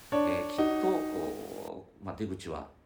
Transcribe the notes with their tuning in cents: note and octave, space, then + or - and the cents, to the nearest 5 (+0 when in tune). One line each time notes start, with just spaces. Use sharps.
D4 +0 C#5 +0
D#4 +0 F#4 +25